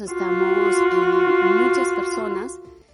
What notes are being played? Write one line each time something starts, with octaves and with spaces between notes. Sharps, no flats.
F4 F#4